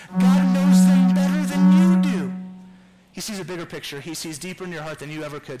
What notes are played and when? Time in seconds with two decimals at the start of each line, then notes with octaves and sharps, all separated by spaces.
0.10 F#3
0.56 F#3
1.50 F#3